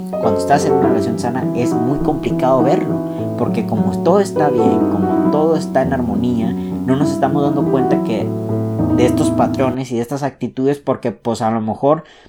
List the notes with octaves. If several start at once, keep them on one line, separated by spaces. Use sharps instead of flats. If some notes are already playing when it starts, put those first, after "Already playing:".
Already playing: F#3
D#5
F#2 A4 C5
F#2 A4
G4
F#4 A4
G2 E4 G4
E3
E3
E4
E3 D#4 F#4
E3
E3
E3 D#4 F#4
E3
A2
F#3
F#3
F#3
D#3 G4 B4
F#4 A4
G2
E4
D#4
F#3
F#4
E4
D#4
F#3 E4
F#3
E2
F#2
F#3
F#2
G2 E4
E3
D#4
E3
G4
F#4
F#3 E4
A2
A2
E2 D#4
D#4
E4
C3
E4
E3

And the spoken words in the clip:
Cuando estás en una relación sana es muy complicado verlo, porque como todo está bien, como todo está en armonía, no nos estamos dando cuenta que de estos patrones y de estas actitudes porque pues a lo mejor